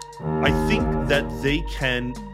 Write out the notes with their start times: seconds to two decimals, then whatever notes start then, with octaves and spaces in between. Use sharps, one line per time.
0.20 D#2